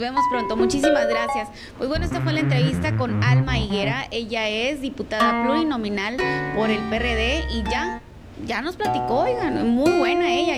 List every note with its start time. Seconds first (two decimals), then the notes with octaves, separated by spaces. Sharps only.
0.17 B5
0.34 G4
0.60 F#4
0.83 C#5 D5 F5
1.12 C#6
1.29 G#5
1.95 D#1
2.11 C3
2.38 C#3
2.61 D#3
2.72 F2
2.85 A2
3.08 G#2
3.26 C3
3.47 C2
3.70 G3
3.83 C#3
5.20 A#3
6.18 F2 D3 C#4 F#4 B4
6.60 A3 G4
6.97 C2 G4 D#5
7.30 A#4
7.66 A#3 A5
8.85 B2
9.86 F4